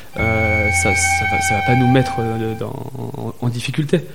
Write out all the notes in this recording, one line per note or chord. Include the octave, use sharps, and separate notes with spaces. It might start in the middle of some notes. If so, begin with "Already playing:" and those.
F2 G5 C#7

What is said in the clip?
euh, ça, ça va, ça va pas nous mettre euh, dans- en, en difficulté.